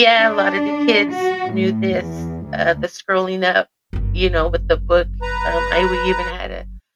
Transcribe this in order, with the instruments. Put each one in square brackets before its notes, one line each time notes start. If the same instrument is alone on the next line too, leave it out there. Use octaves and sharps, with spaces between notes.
[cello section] D4
F#4
A2
E2
D2
[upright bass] G1 F#2
[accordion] B4 A#5